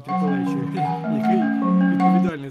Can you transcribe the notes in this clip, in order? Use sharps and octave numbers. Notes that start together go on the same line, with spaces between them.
F#3 F#5
C#4
D#3
D#3
F#5
E3 G#5
A3
A3 F#5
C#4
F#3
C#4
F#3 F#5